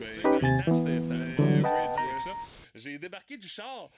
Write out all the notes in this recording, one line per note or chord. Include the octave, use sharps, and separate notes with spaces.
C#4 D#4 G4 B4
D#2 C3 G#5 A6
E3 B3
D3 E3 F#3 G3
B4 D#5 F#5 G5 A5
A#5